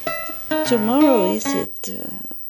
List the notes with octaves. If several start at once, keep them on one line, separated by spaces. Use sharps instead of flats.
E5
D#4
C3
D#4
C#4